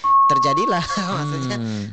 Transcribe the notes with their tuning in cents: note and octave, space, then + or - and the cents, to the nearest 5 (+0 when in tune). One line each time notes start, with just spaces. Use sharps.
C#6 -25
C#6 +25